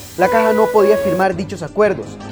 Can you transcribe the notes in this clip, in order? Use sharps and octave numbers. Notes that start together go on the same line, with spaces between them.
B4
C#5